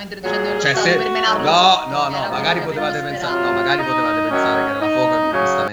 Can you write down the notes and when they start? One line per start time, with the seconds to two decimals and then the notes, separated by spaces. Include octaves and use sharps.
0.23 A#2 F#3 G#4
0.74 F#4
1.25 G#2 F#3 D#4
2.27 F#2 F3 G#3
2.77 F4
3.28 C3 F#3 F4
3.79 D#4
4.29 F#2 D#3 F#3 C#4
4.80 D#4
5.31 F#2 C#3 F#3 C#4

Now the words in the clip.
introducendo nello Cioè, stato se- per menarlo no, sotto, no, no, magari potevate, pensare, no, magari potevate pensare che era la foca con cui stava